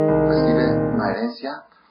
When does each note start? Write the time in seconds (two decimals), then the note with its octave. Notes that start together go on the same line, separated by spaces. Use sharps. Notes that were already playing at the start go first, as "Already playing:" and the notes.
Already playing: D#3 G#3
0.08 C2
0.37 C4
0.65 A#2
0.94 G#3